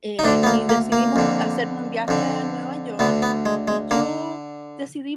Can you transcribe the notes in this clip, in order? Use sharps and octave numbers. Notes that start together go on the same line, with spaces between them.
D#4
D2 D3 D4
B3
A#3
A#3
A#3
F2 D3
F2 D3
D2 D3 B3
B3
G#3
G#3
D3 A#3